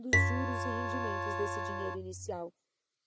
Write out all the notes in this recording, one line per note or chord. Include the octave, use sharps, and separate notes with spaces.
F#2 F4 C#5 A5 B6